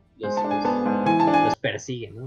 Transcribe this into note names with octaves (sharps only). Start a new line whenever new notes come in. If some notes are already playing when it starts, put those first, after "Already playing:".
G#3 C5
A5
D4
G#5
B3 A5
G#2
E3 G#5
A5
D4
G#5